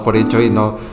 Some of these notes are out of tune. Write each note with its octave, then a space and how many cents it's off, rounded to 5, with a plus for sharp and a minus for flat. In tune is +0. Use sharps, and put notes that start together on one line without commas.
B3 +35 D4 +0